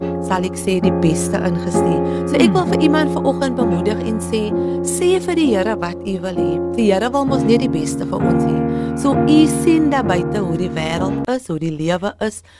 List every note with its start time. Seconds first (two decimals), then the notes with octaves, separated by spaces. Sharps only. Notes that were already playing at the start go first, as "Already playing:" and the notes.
Already playing: F2 F3 C#4 G#4
0.82 F2 F3 C#4 G#4
1.74 F2 F3 C#4 G#4
2.66 F2 F3 C#4 G#4
3.59 F2 F3 C#4 F4
4.51 F2 F3 C#4 F4
5.44 F2 F3 C#4 F4
6.36 F2 F3 C#4 F4
7.27 D#2 C#3 A#3 F4
8.20 D#2 C#3 A#3 F4
9.12 D#2 C#3 A#3 F4
10.04 D#2 C#3 A#3 F4
10.97 C#2 C#3 A#3